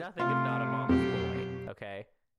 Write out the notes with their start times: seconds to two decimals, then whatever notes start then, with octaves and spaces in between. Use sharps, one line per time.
0.19 C3 A3 F4
0.89 F2 B2 F#3 G4